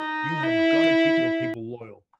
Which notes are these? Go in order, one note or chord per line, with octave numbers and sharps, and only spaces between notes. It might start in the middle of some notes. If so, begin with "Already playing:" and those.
Already playing: D#4
E4